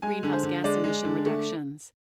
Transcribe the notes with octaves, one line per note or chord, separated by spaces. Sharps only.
G#3 G#5
D3
C5
D3
G#3 D5
G#3
D3
A3